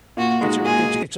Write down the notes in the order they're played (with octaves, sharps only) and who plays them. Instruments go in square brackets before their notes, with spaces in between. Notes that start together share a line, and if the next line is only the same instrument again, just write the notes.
[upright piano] A#2 [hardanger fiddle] F#4
[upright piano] G#3 D#4 F#4
[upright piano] A#2 [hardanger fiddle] G#4